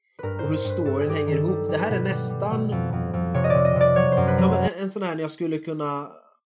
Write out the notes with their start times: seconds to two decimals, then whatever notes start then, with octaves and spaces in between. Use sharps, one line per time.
0.19 G2 A#4 B4
0.39 G2 C5
0.55 C5
0.64 G2
0.70 B4
0.85 G2 A4
1.01 G#4
1.06 G2 G4
1.17 G#4
1.27 D#3
1.32 A4
1.48 G3
1.69 G3
1.79 B4
1.90 B2
2.10 G3
2.30 G3
2.51 B2
2.72 F2
2.93 F2
3.13 F2
3.34 C3 C#5
3.44 D#5
3.50 C3 D5
3.65 D#5
3.75 C3
3.81 D5
3.96 F#3 C#5
4.12 C5
4.17 F#2
4.28 B4
4.38 F#3